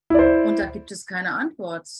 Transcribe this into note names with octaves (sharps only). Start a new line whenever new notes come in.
E4 C5 D5